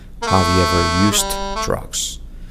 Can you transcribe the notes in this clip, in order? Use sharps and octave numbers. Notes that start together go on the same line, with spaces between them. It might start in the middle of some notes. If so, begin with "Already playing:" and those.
A#3
A3
G#3
G3
A3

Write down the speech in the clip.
Have you ever used drugs?